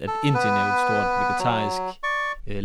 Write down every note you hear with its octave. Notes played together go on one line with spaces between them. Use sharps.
A4
B3 B4
F#3
D5 C#6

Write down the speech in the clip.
at Indien er jo et stort vegetarisk øh,